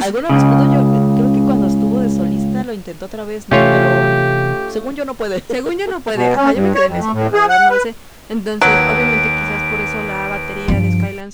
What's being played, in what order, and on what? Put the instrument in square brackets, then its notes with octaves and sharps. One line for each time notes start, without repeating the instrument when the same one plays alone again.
[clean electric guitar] C#2 C#3
[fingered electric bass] C3 E3 [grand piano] A3 [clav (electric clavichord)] C#4 F4 C#5 [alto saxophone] G4
[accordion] B2
C#4
G2
C#5
F2
A3
A2
G#4
F#5
B4
[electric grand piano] D#2 B4 [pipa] F#3 [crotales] D7
[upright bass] G2 F3